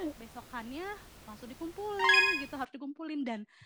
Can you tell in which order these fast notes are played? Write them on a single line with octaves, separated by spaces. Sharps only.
A#5 C6 G#6 D#7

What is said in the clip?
Besokannya langsung dikumpulin gitu, harus dikumpulin dan